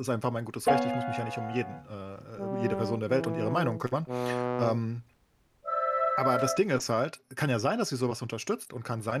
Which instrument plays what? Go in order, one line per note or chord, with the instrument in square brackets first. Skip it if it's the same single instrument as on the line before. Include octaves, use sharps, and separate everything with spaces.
[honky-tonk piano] B3 C#5 F5 G#5
[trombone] G3
E3
B2
[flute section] C5 D5 E5 E6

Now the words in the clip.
ist einfach mein gutes Recht. Ich muss mich ja nicht um jeden, äh, jede Person der Welt und ihre Meinung kümmern. Ähm, aber das Ding ist halt, kann ja sein, dass sie sowas unterstützt und kann sein,